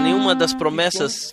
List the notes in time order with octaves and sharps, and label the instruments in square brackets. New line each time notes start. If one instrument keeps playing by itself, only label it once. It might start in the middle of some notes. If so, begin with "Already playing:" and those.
Already playing: [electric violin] C4